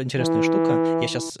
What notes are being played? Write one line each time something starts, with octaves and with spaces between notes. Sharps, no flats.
E3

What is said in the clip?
интересная штука, я сейчас